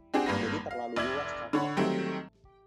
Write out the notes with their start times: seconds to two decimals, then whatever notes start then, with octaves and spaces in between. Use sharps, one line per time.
0.14 C4 D4 G4 G#4 F#5
0.26 G#1 G2 A#3 B4 A#6
0.71 F5
0.96 F1 D5 E5 G#6 F#7
1.53 D3 C#5 F#5 B5
1.77 D#3 F#3 G3 A3 C4